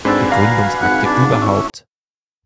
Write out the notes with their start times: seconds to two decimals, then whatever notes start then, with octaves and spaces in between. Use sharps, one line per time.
0.05 G#2 C4 D4 F#4 A4 B4 G#5
0.30 D5 F5 A#5
0.82 G#1 F#5
1.05 D4
1.42 C#4 E4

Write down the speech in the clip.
der Gründungsakte überhaupt